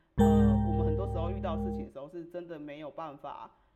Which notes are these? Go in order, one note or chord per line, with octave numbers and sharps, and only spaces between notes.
C2 G#2 G#3 A#4 G5